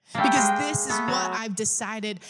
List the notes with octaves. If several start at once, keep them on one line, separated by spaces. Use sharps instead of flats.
G3 A3 A#3 G5
G#3 A#3
A3 B3
F#3